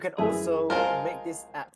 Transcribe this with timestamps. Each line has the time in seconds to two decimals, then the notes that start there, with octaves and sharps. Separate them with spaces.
0.18 F#2 E3 G#4 E5
0.70 C2 G#3 F4 A#4 C5 A5